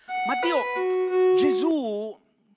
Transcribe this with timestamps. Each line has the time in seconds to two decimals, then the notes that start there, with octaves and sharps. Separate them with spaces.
0.10 F#5
0.43 B4
0.76 F#4
1.09 F#4